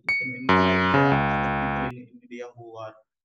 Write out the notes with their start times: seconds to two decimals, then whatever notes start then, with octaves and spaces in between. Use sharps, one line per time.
0.09 C#7
0.49 F#2
0.94 C#3
1.11 C#2